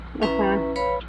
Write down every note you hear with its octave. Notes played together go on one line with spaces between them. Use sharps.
C#4 E4 B4 E5 A#5
B4 C#5 F5 B5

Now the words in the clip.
Ajá.